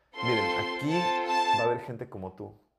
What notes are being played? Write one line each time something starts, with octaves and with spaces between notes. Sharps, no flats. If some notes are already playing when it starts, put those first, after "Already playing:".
C4 F4 A4 C6
C4 F4 A4 A5
A5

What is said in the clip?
Miren, aquí va a haber gente como tú.